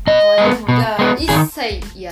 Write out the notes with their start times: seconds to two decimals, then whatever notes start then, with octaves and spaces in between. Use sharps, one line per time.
0.07 B2 D#5
0.38 G#3 B3
0.68 B2
0.99 G#3 B3
1.29 D#3 G#4